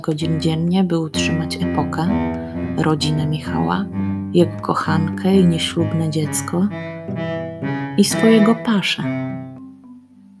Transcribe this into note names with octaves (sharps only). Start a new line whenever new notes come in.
F2
F2
F2
E2
F2
E2
F2
G2
G#2
G2
F2
G#2
C#3
E3
E3
C#3
E3
C3